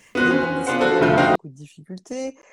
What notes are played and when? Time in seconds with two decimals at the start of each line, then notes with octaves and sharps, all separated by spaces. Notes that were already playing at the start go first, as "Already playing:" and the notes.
0.15 B3 F#4 C5
0.31 C#4
0.67 B3 D4 F4 C5 F#5
0.80 F#4 A4 C5
1.01 F1 A#1 D3 A3 F4 G6
1.17 A3 D#4 F#4 C5 F5 G5